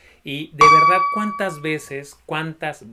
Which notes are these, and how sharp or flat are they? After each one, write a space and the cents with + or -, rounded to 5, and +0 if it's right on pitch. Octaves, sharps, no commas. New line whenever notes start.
C#6 +40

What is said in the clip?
y de verdad cuántas veces, cuántas